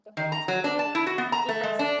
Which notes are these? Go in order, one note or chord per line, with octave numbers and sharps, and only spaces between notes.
D#3
A#5
F#3
D4
A5
E4
F#4
B3
A#5
A3
G#3
D4